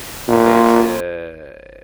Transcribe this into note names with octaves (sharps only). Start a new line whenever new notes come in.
A#2